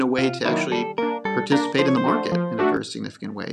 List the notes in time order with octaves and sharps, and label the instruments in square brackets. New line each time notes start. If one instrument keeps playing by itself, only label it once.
[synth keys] C3 [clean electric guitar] F4
[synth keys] D#3 F#3 A#3 [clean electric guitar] E4
[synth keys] G3 [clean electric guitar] A4
[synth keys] A#3 D4 [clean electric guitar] A#4
[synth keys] G3 [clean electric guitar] A4
[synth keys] A#3 D4 [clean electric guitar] A#4
[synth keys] F3 [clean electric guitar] C5
[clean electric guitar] C#5
C5
[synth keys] A3 D4 F#4
F3
A3 D4 F#4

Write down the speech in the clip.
a way to actually participate in the market in a very significant way.